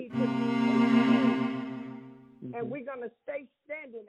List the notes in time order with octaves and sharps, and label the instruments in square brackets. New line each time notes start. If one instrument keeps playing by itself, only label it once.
[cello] C3 A#3